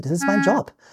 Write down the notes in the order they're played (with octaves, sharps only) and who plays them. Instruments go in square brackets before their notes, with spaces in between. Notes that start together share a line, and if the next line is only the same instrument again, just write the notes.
[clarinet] C#4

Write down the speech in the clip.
Das ist mein Job.